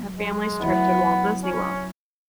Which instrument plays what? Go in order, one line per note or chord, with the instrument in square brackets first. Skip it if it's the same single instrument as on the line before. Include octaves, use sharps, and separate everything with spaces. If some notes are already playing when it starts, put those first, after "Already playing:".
Already playing: [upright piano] F#3
[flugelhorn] G#3
[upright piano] F#3 E4 [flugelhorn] B3
[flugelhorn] C#4